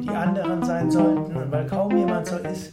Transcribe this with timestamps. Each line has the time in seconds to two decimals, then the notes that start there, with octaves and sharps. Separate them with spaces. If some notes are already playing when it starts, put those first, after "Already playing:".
Already playing: B3
0.08 G#3
0.26 F3
0.44 E4
0.62 B3
0.81 C3 D#4
0.99 G3
1.16 D#3
1.35 C3
1.54 C3
1.72 G3
1.90 C4 F4
2.08 A3
2.26 F#3
2.44 D#3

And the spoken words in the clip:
die anderen sein sollten. Und weil kaum jemand so ist,